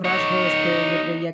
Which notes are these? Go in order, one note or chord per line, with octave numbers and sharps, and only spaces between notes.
D#4 C#5